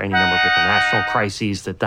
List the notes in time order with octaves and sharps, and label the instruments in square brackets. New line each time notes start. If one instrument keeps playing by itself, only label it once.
[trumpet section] D#4 [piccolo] F#5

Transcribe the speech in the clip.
any number of international crises that the